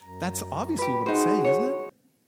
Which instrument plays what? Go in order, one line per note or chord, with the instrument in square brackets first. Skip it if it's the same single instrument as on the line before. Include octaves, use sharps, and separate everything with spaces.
[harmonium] F#2 A#5
[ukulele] G4 B4
[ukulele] D#4 C5 [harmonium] F#4 G#4 F#5
[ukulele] C#5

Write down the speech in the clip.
That's obviously what it's saying, isn't it?